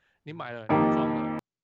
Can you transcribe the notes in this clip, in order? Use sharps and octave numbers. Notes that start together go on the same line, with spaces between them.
F2 D#3 A#3 D#4 G4